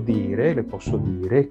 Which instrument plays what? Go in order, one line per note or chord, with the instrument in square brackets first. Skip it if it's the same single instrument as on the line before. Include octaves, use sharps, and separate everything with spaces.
[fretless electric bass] A#3 C4
D2 A2 D3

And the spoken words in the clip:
dire, le posso dire